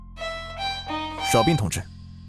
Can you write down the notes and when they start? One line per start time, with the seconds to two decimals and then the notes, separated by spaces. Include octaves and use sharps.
0.18 E5
0.58 G5
0.88 D#4
1.19 G5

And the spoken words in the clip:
哨兵同志，